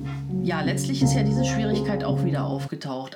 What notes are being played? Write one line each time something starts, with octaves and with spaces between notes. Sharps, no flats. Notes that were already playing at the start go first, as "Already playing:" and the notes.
Already playing: C#2
F#3
C#3
C#2
C4
G#3
C#3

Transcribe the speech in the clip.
ja, letztlich ist ja diese Schwierigkeit auch wieder aufgetaucht.